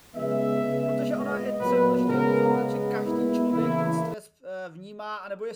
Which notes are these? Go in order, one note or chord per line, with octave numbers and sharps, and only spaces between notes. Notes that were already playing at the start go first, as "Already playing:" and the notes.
C#3 G#3 B3 E5
C#3 G#3 B3
A#2 G#3 B3 D#5
A#2 F#3 B3 B4
C#3 G#3 B3 A#4
C#3 G#3 B3
A#2 G#3 B3 E4
C#3 E3 A#3 E4